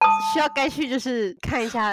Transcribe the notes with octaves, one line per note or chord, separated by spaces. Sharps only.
A5 D#6